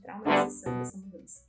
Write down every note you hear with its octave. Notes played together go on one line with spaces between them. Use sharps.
D2 D3 G3 B3 D4
B2